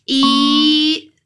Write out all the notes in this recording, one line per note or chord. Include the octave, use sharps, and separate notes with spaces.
A#3 C#6